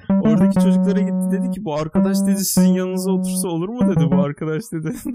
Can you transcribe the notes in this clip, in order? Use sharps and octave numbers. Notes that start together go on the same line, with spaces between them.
G3
A3
F#3
G3
F#3
G3
F#3
G3
E3
F#3